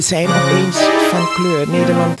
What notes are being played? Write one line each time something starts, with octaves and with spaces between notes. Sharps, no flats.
C#3 F3 D6 F#6 A#6
D#4 E4 G4 G#4 D5 D#5
C6 E6
A#2 C4